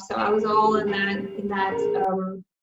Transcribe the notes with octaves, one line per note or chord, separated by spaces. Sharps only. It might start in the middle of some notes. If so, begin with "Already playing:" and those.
G#4
A#4
G#4
G4
G4
A#4
G#4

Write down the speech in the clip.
So I was all in that in that um,